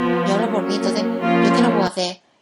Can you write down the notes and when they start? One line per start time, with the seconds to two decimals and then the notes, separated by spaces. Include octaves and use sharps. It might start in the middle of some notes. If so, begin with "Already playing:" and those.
Already playing: F3 B3
0.44 F#3 A#3 C#4
1.21 F3 A#3 C#4 F4